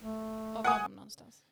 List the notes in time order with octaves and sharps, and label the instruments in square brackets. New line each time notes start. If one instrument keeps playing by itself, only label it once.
[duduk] A3
[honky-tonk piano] F#5 G#5 D#6